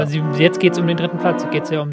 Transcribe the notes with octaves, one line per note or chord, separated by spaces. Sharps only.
F#3 A#3 D4 F#4
F3 A#3 D4
F3 B3 D4 D#4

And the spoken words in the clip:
Ja. sie, jetzt geht es um den dritten Platz. Jetzt geht es ja um